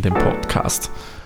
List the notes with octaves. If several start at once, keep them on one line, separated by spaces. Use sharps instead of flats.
G#4
A2 F#3 B3 D4 F#4 A4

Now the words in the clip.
den Podcast.